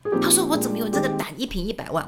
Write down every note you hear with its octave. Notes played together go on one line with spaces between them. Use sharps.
G#4
A#2 F3 C4 D#4 G4
A#2 G#3 D4
D#3 G#3 C4 G4